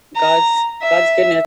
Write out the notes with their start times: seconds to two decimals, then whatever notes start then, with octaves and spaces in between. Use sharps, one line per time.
0.16 A#5
0.82 E5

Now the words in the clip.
God's God's goodness.